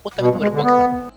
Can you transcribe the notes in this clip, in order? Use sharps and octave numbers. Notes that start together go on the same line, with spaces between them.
B2
G2
G#3
D3
B3